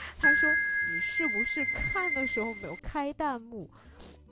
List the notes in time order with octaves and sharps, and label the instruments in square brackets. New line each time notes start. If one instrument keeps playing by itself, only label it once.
[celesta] G#6 [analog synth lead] C7